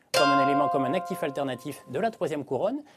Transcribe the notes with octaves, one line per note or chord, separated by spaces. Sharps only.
C5 F5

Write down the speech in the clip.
comme un élément, comme un actif alternatif de la troisième couronne.